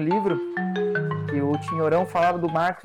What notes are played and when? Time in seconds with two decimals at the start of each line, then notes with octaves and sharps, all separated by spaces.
0.11 A5
0.30 F4
0.57 F#3
0.76 G#4
0.95 D#3
1.11 G#2
1.29 A4
1.54 G5
1.68 C#6
1.98 A4
2.23 G6
2.48 G#5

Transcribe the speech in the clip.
livro, que o Tinhorão falava do Marcos